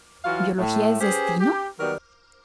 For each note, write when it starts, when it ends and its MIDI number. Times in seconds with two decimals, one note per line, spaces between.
0.24 0.49 52
0.24 0.49 54
0.24 0.49 65
0.24 0.49 66
0.24 0.49 77
0.57 0.99 45
0.57 0.99 57
1.00 1.34 61
1.00 1.34 67
1.00 1.34 68
1.00 1.34 71
1.00 1.34 72
1.41 1.67 67
1.79 1.94 51
1.79 1.94 54
1.79 1.94 55
1.79 1.94 59
1.79 1.94 70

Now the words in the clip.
¿Biología es destino?